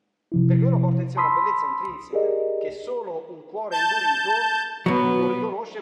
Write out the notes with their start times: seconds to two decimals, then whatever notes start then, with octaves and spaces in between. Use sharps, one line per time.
0.32 C3 F3 E4
1.17 A5 B5 C6 D#6 E6 B6
2.13 G4 G#4 A#4 D5 D#5
3.71 A5 G6
4.86 B2 F#3 B3